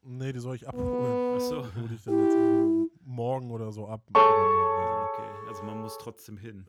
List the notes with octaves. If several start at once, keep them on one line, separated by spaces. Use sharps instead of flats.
B3
E4 G4
G#4 A4 C#5 A5 C#6